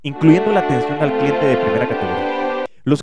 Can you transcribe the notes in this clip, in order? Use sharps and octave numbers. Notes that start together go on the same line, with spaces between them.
A3 D4 F#4
A3 C4 F4 A4 C5
B3 D4 G4 C5